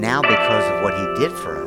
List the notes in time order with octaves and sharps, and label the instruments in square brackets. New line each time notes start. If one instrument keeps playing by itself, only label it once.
[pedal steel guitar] D5 E5 A5